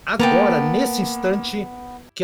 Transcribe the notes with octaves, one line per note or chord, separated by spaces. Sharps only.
A#3 B3 G5 A5 A#5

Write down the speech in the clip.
agora, nesse instante, que